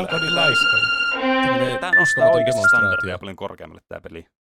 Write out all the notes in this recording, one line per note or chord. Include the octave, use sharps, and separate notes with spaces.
F6
C4
A6
E5
F6